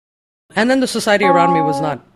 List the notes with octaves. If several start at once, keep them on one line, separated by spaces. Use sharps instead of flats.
C#4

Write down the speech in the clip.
And then the society around me was not